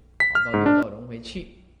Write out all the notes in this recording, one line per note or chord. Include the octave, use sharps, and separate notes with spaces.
B6
F6
G#2
D4